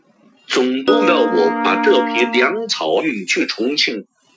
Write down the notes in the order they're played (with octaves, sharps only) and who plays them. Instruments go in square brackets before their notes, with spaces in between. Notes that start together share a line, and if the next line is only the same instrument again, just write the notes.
[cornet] A#3 [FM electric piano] D4 D#6 [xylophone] B4